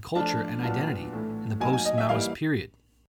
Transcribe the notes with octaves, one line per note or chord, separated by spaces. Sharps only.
F3 A3 D4 F4 A5
A#2 F#3 B3 D4 F4 A5
A2 E3 A3
F#3 A#3 D#4 G#5
G#5
D#5
E5
E3 G3 A#3 F5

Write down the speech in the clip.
culture and identity in the post Maoist period.